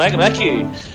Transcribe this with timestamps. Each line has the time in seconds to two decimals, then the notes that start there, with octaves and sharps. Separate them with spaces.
0.05 D3 A3
0.16 C4
0.27 A4
0.38 D3 A3 B4
0.49 D4
0.54 C4
0.59 D4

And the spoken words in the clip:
é, não é que.